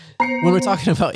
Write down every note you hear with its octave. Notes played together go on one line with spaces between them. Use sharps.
B3 C5 A#5 C7 C#7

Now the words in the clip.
When we're talking about